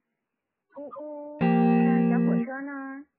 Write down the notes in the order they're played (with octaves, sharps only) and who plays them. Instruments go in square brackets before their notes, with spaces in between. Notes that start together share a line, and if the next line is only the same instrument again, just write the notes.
[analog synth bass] F3 [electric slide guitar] A#3 G4